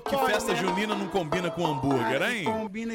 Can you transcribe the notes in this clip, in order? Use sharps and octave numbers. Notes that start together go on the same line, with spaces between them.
A3
A#4
C5
F4
D#4
E4
E5
A#5
E4
A4